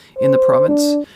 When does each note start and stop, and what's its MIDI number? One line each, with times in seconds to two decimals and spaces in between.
0.19 0.68 72
0.68 1.02 62